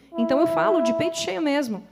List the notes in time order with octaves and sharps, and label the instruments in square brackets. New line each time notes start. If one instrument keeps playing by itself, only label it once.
[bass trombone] E4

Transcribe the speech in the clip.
Então eu falo de peito cheio mesmo.